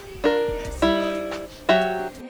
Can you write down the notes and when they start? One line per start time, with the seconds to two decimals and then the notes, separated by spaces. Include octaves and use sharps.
0.24 D4 A#4
0.82 G3 E4
1.69 F#3 F#4 G4 E5